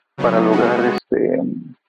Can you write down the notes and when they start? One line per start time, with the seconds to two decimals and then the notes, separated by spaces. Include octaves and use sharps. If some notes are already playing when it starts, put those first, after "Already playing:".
0.18 C#3 F#3 B3 D#4
0.52 C#3 G#3 B3 F#4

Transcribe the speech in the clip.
para lograr, este,